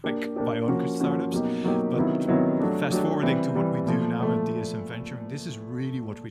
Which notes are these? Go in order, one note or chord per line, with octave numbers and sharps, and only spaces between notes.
A#3 D4 G4
A#3 D4 G4
F3 A#3 C#4 F#4
F3 A#3 C#4 F#4
B2 F#3 A#3 D#4 G4
B2 F#3 A#3 D#4 G4
C3 D#3 F#3 B3 E4
C3 D#3 F#3 B3 E4
F#3 A3 D4 G4
F#3 A3 D4 G4
E3 G3 C4
E3 G3 C4
A#2 F3 A3
A#2 F3 A3